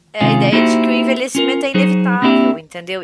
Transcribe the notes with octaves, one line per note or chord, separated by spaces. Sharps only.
C3 D#3 G#3 C#4 F4 G#4
A#3 D#4 E4 F#4 G4 C5
C#4 F4 A#4
F#3 D#4 G#4 C5
A#3 C4 D4 E4 G4